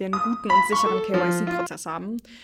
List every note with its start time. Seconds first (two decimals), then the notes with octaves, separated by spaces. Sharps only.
0.13 D#6
0.50 B5
0.72 C#6
0.86 A4
1.14 F3
1.47 F4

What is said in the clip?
wir einen guten und sicheren KYC-Prozess haben.